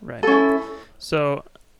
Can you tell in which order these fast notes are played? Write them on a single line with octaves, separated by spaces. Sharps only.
A4 C#4 E4